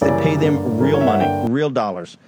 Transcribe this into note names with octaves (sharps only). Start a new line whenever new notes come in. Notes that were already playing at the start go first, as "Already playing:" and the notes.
F#2 C#3 E3 G3 A#3 D5
G2 D3 A#3
G2 E3 G3 A#4
C#5
E5
F#5
G2 D3 A#3 G5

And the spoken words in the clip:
They pay them real money, real dollars.